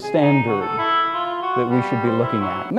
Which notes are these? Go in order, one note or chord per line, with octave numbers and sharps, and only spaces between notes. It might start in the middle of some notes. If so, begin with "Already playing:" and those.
G#4
D#4
F#4
A4
E4
F4
F4
F#4
G3
C5
E4
F#3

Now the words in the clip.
standard that we should be looking at? And